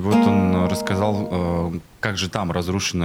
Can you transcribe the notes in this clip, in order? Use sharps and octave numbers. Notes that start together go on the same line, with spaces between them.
G#3 A#3 D#5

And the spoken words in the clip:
вот он рассказал, э, как же там разрушены